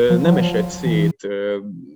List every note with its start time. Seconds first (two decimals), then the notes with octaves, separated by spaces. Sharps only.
0.10 F3
0.24 F3
0.32 F#3
0.40 F3
0.85 E3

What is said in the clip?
nem esett szét